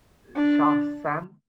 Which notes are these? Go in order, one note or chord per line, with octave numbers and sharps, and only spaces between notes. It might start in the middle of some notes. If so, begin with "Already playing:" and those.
D4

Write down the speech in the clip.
şahsen